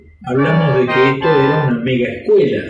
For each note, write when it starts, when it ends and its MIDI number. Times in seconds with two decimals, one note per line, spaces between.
0.38 0.79 58
0.38 0.79 61
0.38 0.79 73
0.38 0.79 74
0.88 1.10 66
0.88 1.10 70
0.88 1.10 72
0.88 1.10 75
0.88 1.10 79
0.88 1.10 84
1.21 1.66 55
1.21 1.66 71
1.21 1.66 72
1.21 1.66 81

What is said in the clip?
hablamos de que esto era una mega escuela.